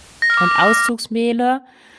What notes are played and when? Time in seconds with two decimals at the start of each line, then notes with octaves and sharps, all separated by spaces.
0.22 A#6
0.30 F6
0.37 D6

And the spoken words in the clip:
Und Auszugsmehle,